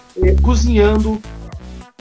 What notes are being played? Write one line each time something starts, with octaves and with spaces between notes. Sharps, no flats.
C#2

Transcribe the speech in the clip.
é, cozinhando,